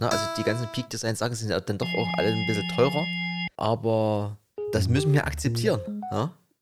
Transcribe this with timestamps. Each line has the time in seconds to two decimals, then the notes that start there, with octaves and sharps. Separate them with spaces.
0.11 E4
1.83 F3 G#5
4.58 G#4
4.75 F#2
4.97 G4
5.24 D2
5.46 A#2
5.66 C5
5.87 G#3
6.03 F#5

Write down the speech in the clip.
Ne? Also die ganzen Peak Design Sachen sind ja dann doch auch alle ein bisschen teurer, aber das müssen wir akzeptieren. Ja?